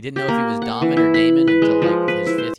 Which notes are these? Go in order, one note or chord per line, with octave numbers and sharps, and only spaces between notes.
G4
A#3
F#5
E3
E4
B5
B4
G#3
F3
B4
E4
C5